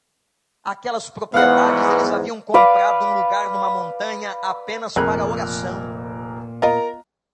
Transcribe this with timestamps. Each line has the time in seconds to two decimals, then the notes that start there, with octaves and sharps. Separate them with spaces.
1.34 E2 G#2 B3 F5 F#5
2.54 B4 D5 F5
4.96 F1 A#2 C4 G#4 A#4 B5 F#6
6.62 B3 F4 A#4 D#5 A#5